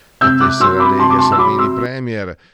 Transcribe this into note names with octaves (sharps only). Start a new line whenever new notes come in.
C3 E6 G6
D6 F#6
F#3 C6 E6
B5 D6
C3 A5 C6
D6
A5 C6
E6
F#3 B5 D6
C6 E6